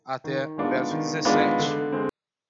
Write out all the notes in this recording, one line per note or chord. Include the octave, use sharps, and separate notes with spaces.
D#3
G#3 B3 D4 F4
D#3
G#3 B3 D4 F4
D3
G#3 C4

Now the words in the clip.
até o verso 17,